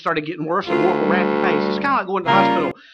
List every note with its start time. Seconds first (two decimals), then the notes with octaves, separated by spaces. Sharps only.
0.68 D2 F4
1.03 G3
2.27 C#3 G3 A#3 F4